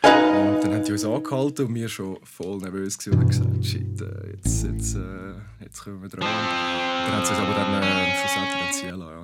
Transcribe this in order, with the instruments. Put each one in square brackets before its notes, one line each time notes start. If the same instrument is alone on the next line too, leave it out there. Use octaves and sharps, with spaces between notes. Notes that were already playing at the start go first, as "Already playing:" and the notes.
[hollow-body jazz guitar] D#4 F#4 B4 D#5 F5 G#5
[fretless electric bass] G2 B2 E3
A1
[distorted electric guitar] F3 C4
C#4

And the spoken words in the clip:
Und dann haben die uns angehalten und wir schon voll nervös gewesen und gesagt, shit, äh, jetzt, jetzt, äh, jetzt kommen wir dran. Und, dann haben sie uns aber dann äh, schlussendlich dann ziehen lassen.